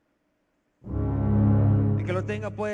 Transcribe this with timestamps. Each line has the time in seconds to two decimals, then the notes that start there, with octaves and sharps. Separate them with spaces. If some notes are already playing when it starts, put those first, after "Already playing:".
0.86 G#1 C#2 G#2 C#3